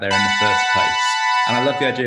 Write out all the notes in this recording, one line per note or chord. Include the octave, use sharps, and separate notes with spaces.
F#5 A5 B5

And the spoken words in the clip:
there in the first place. And I love the idea